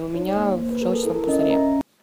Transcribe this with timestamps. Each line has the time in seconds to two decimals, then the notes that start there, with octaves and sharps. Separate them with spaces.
0.14 D#4 C#5
0.36 A#3
0.60 A#3 C5
0.71 B4
0.81 G#4 A#4
0.94 A4
1.05 E4 A4
1.16 A#4
1.27 C#4 D#5
1.39 E5
1.50 C#4 A#5